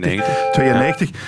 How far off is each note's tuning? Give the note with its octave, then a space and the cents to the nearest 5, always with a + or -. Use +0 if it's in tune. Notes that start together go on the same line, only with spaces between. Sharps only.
A4 +0 C5 +10 G5 +25